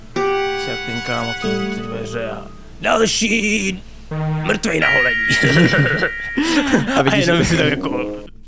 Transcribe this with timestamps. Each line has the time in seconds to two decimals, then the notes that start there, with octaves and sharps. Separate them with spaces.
0.16 G4 B4 C#5 F#5
1.42 G3 A3 D#6
4.11 D#3
4.82 F6 G#6 A#6 B6 D7 F7
7.53 F1
7.76 F#2
7.90 G#2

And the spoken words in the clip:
si jak pinkám, otevřu ty dveře a Další mrtvej na holení. A a vidíš, jenom si tak jako